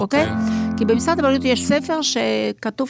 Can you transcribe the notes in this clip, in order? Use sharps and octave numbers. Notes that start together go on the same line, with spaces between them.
F2 A3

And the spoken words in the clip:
אוקיי? כי במשרד הבריאות יש ספר שכתוב